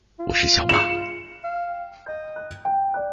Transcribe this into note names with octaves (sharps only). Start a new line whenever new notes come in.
F4
C#7 E7
F5
D#5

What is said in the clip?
我是小马，